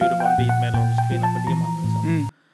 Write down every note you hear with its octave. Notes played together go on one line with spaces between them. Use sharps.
F3 F5
G5
F#5
A#2
F#5
A#2 G5
G5
F3
A5
E3 A#5
A2